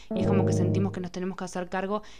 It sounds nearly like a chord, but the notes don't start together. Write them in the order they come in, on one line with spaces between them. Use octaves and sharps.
A3 F#3 G#2 D#3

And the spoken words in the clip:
y es como que sentimos que nos tenemos que hacer cargo